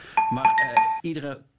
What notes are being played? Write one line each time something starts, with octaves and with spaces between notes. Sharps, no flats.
A5
A5
A#6
A5